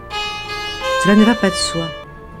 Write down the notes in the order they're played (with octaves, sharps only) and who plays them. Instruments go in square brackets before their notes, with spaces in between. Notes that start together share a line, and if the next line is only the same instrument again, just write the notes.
[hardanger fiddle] G#4
G#4
C5
D5